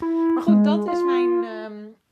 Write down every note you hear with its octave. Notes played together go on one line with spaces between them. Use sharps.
E4
G#3
F4